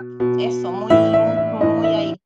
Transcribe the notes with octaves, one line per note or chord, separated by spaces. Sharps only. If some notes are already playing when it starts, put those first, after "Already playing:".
Already playing: B2
B2
A2 E3 E5
E5
E5
A2 E3 D#5
E5